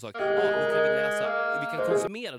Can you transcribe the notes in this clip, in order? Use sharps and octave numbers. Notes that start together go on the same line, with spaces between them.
A#3
G#3 G4
G#4
A#4
G#3
A#3
G#3 C5
G#4